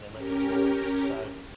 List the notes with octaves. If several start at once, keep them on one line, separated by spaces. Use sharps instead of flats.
C#4 G4 A#4